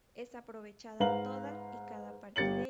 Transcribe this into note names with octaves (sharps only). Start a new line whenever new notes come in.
G#2 B4 F5 A#5 F#7
G1 G4 A6 C#7 F#7